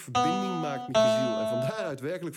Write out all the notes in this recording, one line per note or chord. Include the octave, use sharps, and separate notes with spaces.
B3
A3